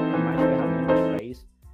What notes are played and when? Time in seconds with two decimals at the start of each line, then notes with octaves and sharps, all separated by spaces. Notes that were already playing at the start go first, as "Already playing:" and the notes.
Already playing: E3 C4 D#4 A4 C5
0.14 E3
0.38 C4 D#4 A4 C5
0.62 E3
0.88 C4 D#4 A4 C5